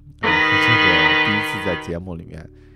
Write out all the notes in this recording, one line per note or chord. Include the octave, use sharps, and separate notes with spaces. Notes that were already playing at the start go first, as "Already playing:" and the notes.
D#3 B4